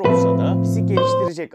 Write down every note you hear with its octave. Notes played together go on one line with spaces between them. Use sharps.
A2 F3 A3 C4 B4
C5